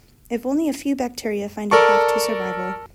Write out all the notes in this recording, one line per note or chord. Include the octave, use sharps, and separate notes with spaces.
A4 A#4 D5 A5 C#6